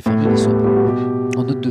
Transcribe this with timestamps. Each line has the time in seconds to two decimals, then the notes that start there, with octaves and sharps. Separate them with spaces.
0.06 A2
0.25 G3 B3 A4
0.45 A2 G4
0.64 G3 B3 G4
0.77 F#4
0.85 B2 G4